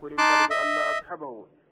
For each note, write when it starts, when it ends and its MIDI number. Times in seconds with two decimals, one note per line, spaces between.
0.18 0.45 63
0.18 0.45 81
0.18 0.45 84
0.18 0.45 86
0.18 0.45 90
0.50 0.98 75
0.50 0.98 76